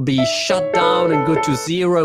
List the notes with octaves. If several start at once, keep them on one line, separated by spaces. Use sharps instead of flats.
E5
C#5
A4
B4
A4
A4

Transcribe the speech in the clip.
be shut down and go to zero